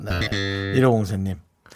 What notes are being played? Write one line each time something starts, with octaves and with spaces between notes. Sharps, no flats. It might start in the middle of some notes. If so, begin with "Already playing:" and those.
F2
G#2
G2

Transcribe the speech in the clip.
네. 1504님.